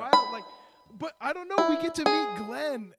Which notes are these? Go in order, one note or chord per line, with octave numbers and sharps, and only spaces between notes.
B5
E4
G#4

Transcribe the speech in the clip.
while. Like, but I don't know. We get to meet Glenn.